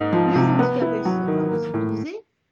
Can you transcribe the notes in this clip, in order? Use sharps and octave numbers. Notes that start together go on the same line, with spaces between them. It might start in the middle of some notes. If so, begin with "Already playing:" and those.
Already playing: G#2 A#3 D#4
F3
C3
B3
E4
F#3
D#3
A#3
A2